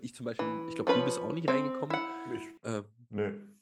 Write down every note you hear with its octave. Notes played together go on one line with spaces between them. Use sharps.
E3
F3 C#4 B4 B5
C4
E4 F#5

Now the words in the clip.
Ich zum Beispiel, ich glaube, du bist auch nicht reingekommen. Ich. Äh, nee.